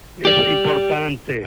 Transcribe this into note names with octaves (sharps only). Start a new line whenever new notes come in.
G4 D5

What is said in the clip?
Eso es importante.